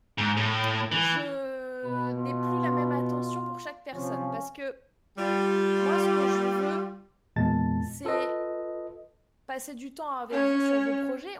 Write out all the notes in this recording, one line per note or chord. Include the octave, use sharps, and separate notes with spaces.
G#2
A2
E3
B2 B4
F4
C3 F3 C#4
G3 F4
E2 A#2 G#3 A5 A6
F4 A4 B4 D#5
C#4 C#5